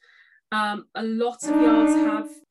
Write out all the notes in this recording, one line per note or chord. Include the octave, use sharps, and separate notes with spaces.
D4 D#4